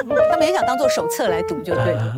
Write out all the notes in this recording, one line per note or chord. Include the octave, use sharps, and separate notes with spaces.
D5
D#5
F5
D#5
F5
D#5
A#4
A4
C5
D#5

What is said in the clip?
他们也想当做手册来读，就对了。